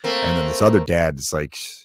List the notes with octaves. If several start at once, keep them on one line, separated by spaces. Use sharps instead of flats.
A3 A#3 C4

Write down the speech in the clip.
And then this other dad is like